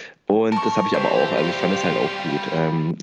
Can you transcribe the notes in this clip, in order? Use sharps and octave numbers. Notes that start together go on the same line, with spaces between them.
A#4 A5 C#6
E3 G4 C5 F5
G3 F4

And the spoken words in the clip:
und das habe ich aber auch, also ich fand das halt auch gut. Ähm,